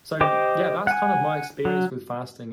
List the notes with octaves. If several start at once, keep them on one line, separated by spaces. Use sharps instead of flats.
G4 C5 D#5 G5 D6
F#5 G#5
F#3